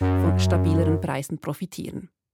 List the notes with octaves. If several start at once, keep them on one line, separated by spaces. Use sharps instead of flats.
F#2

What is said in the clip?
von stabileren Preisen profitieren.